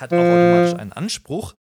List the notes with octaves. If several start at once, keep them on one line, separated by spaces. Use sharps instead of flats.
F3